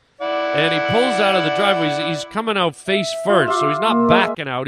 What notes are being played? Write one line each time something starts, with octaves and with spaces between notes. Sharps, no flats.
E4 D5 F#5
E5
F4
F4 G4 E5
A#3
G#3 E5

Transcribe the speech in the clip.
and he pulls out of the driveway. He's, he's, coming out face first, so he's not backing out.